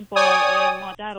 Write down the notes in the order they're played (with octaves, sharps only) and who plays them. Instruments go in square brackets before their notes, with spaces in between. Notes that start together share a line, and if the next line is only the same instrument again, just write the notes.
[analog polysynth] C#5 D5 G5 G#5 D#6